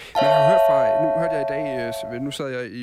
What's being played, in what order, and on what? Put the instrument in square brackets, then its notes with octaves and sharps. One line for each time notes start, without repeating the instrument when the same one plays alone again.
[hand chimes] C#5 E5 F5 A5